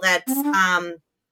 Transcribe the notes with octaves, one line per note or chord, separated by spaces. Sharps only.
C4
C#4
D4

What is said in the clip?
that's um,